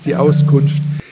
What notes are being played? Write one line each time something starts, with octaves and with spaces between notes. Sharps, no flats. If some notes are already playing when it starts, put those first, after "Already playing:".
F3
C#3
D3